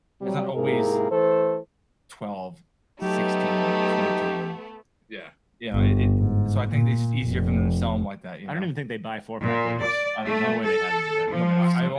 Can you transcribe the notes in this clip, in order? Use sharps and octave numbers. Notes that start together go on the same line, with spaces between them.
C3 F#3 G3
G#2 C3 A#3 E4 G#4 A#4
E3 A3 A4 C5
F#3 A3 B3 D#4 G4
G1
G#2
A#2
F1
A#2
D5
A3
A4
F3